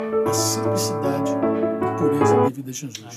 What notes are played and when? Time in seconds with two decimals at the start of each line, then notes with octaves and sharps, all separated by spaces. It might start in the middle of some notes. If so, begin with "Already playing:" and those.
Already playing: A3 D5
0.13 A4
0.26 A2
0.38 E4
0.65 A2 D4
1.04 F#3 C#4
1.24 D4
1.43 A3 E4
1.63 E4
1.81 A2 F#4
2.01 A4
2.21 A2 G#4
2.31 B3